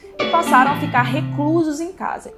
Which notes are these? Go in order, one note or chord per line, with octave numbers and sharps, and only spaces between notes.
A3 F#4 G#4 B4 C#5 D5
G3 A#3 C#4 G4 A5
A2 D3 E3 A#3
C3